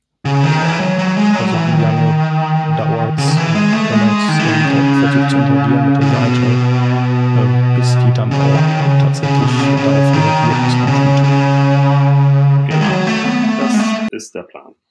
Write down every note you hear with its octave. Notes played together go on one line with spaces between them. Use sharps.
C#3
D#3
E3
F#3
F#3
G#3
F#3
E3
D#3
C#3
D#3
E3
G#3
A3
G#3
D#3
E3
D#3
C#3
C#3
B2
C#3
D#3
C#3
C#3
B2
C#3
C#3
D#3
B2
C#3
C#3
D#3
G#3
F#3
A3
B3
A3
B3
G#3
A3